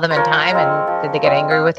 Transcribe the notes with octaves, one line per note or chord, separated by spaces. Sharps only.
C5
F3 A#4 C#5
G#3 C4 F4
F3
G#3 C4 F4
F5